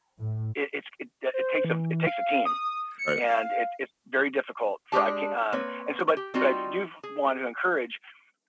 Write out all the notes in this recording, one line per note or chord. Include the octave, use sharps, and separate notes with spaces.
A2
C5
E3
F5
D#6
C#7
F5
G#3 D4 G4 A5
A#3 C4 B4 C#5
G4
G3 C4 D#4 F4 F#4
G#4